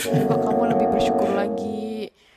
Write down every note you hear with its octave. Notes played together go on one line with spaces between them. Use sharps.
F#2 A2 A#3 B3